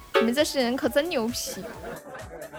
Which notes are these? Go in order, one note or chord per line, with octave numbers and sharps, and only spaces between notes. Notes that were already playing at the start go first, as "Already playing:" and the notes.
G4 A4 C#5 D#6 F6 F#6